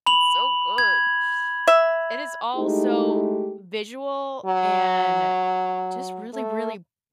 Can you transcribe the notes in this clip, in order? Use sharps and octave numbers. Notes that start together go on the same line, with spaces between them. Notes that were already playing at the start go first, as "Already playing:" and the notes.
B5 F7 F#7
G#6
E5
G#3 A3 D#4 E4 G4
F#3
A3